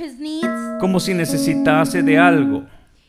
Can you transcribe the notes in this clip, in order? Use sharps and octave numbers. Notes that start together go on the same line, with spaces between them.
A#3
C#4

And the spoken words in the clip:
His needs, como si necesitase de algo,